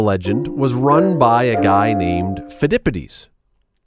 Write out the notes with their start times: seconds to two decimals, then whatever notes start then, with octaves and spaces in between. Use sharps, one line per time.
0.25 D4 F4 C5
0.89 E4 G4 B4 D5
1.54 D4 A4 C5 F5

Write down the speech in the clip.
legend, was run by a guy named Phidippides.